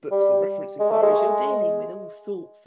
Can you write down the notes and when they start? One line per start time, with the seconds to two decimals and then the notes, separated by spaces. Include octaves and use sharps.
0.11 G3
0.79 G#3
0.91 A3
1.02 G#3